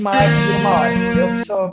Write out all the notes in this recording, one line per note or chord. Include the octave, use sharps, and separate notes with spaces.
C4
D#3 A#3
F#3
F#3
F#3
F#3
F#3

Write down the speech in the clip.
uma live dura uma hora. Eu que sou